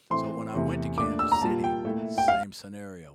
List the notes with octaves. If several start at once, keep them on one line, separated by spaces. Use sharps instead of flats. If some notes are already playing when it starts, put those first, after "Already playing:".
A2 E3 A3 C4 C6
E2 C3 E3 A3
A#2 A3 D4 D6
E6
A#5
A#2 G3 A#3 F4 A5
G5
A#2 A3 E4
G5
F5